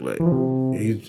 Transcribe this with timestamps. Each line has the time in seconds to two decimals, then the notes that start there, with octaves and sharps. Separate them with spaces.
0.20 E3
0.26 F3
0.32 C3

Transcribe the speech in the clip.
like. He's